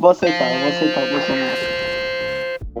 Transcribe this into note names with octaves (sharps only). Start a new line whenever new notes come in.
C5 F5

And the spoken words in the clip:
vou aceitar, eu vou aceitar o Bolsonaro. O